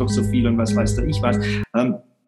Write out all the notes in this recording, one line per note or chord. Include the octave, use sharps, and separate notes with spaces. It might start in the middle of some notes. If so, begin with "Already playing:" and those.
Already playing: G#1 G#2
G#3
G#1
G#1
G#2
G#3
G#1
G#1
G#2
G#3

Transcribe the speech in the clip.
doch so viel und was weiß der ich was. Ähm,